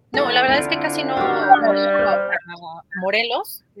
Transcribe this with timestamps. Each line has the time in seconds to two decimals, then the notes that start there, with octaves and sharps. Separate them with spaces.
0.14 E2 A4
0.48 D3 C4 E4 F4
1.17 D#3 D4 F#4 G4 F5
1.62 G3
1.99 C5 F6